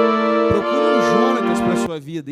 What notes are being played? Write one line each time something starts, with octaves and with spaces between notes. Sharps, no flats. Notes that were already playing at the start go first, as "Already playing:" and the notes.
Already playing: A3 E4 A#4 D5
A#3 F4 A4 D5
G3 A#3 F4